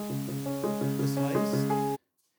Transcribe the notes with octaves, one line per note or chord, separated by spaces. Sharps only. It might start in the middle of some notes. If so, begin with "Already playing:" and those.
Already playing: G#3
C#3
C#3
C#4
G#3
C#3
C#3
C#4
G#3
C#3
G#4